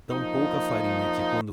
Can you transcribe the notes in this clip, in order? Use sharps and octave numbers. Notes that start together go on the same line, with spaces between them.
F3 A#3 D#4